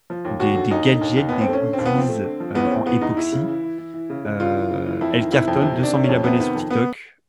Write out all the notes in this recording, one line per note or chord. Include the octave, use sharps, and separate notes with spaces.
F3
D#2
D#2 F#4
D3
D#2 D#4
D3
D#2
D#2
D#2 B3
C4
A3
C#4
D3
C4
D#2
B3
F3 C4
A3
D3
F3
E2 B3
C#4
E2 C4
E2 B3
E2 D#4
E2 E4
C#3
E3
E3
E3
E3
C#3
C#3
C#3 F4
E3
C#3
E3
F2 E4
D#3
C3 E4
F2
C3
D#3
D4
C3
C#4
F2
C3 B3
D#3 B3
F2
B3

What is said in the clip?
des, gadgets, des goodies en époxy. elle cartonne 200 000 abonnés sur TikTok.